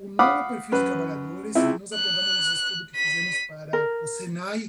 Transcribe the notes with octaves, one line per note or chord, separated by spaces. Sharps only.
F5 F#5 B5 D6 D#6
F#2 B4
C#2 C3 E4
F#6
B6 D#7
A#4